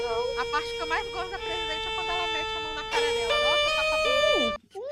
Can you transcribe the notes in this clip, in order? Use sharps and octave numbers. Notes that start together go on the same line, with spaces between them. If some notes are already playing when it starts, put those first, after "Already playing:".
Already playing: A#4
A4
A#4
D5
D#5
D5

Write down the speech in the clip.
Não. A parte que eu mais gosto da presidente é quando ela mete a mão na cara dela. Nossa, tapa bonito.